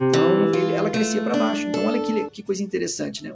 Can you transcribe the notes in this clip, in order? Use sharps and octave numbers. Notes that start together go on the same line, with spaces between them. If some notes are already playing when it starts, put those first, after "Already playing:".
Already playing: C3
E3
F4
A3
D4
A4